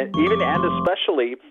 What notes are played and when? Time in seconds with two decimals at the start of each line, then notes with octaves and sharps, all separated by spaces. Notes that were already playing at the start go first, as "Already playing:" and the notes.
Already playing: G3
0.14 F1 C#6
0.27 D6
0.40 C#6
0.55 F1 C6